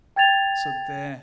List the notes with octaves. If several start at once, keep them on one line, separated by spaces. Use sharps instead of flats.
G5 G#6 A6 F7